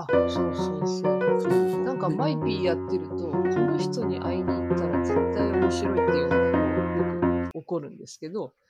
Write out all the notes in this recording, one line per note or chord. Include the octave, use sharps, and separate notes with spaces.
B4
F2 D5
F2
F#3
F#3
F#3 D5
B4
F#3 A#4
F4
F#3 F#4
F#3
F#3
D#3
F#2
F#2
F#2
F#2
F#3 F4
F#4
D3 F4
F4
F#3
F#2
F2
F2
F3
F2
G#4
F2 A#4
F2
F#4
F2 F4
F2
A#4
F3 B4
F2 B4
F2 D#4
F3
F3
F2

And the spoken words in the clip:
あ、そうそうそ。そうそうそうう。なんかでマイピーやってると、この人に会いに行ったら絶対面白いっていうのがこう、よく起こるんですけど、